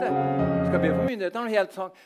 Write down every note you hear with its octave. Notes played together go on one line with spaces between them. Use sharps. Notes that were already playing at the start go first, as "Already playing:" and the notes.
Already playing: F#3 C4 F#5 G#5
C#3
F5
F2 D#5
C4